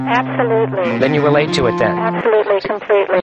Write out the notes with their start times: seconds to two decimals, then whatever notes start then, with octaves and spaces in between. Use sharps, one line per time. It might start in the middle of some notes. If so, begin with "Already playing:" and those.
Already playing: C3
0.85 A#2
1.01 C3
1.17 C#3
1.32 D#3
1.48 F3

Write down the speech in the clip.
Absolutely. Then you relate to it then. Absolutely, completely.